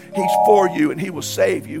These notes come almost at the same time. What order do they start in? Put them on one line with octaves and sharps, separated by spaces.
D5 G#5 A#5 F#5 D#5